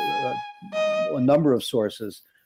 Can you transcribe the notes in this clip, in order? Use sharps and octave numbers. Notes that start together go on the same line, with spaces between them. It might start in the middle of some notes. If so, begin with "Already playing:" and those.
Already playing: G#5
D#5